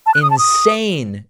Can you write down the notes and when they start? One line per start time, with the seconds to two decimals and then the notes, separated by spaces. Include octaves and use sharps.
0.06 A5
0.14 F#6
0.22 D#6
0.30 A5
0.38 D#6